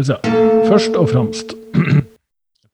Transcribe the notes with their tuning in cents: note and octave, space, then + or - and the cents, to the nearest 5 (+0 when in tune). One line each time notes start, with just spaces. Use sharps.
A#3 -30 A4 +0